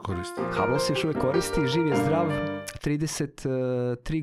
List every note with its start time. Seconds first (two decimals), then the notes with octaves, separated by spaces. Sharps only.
0.11 F4
0.37 A#2 F3 A#3 G4
0.56 A#4
0.75 C5
0.95 G4
1.15 G2 G3 A#3
1.34 G4
1.53 A#4
1.72 A#4
1.92 G2 D3 G3 A#3 F5
2.30 D5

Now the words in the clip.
koristi? Hubble se još uvek koristi, živ je zdrav, 33